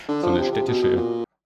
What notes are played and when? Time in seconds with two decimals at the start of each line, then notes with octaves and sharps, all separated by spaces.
0.08 D3
0.23 F3
0.37 C3
0.52 C3
0.67 B2
0.82 B2
0.96 A#2